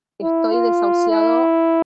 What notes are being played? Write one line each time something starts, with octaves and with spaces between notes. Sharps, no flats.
E4
F4
E4